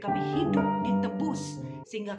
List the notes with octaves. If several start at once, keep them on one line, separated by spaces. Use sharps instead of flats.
D3 G4
G#4
G2
A#4
G2
D3
C3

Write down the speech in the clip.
kami hidup ditebus. Sehingga